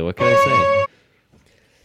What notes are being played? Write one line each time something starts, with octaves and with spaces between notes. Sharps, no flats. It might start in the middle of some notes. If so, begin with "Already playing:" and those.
C#5